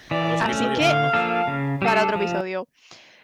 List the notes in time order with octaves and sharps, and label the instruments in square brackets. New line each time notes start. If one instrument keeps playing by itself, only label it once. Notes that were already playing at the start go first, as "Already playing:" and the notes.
[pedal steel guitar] E3 [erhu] D5
[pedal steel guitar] A3 C#4
[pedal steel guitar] D3 [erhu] F5
[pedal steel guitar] F3 A#3 D4 A4
C#3
G3 D4 A4
F3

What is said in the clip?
Lleva dos episodios Así que, nada más. Para otro episodio.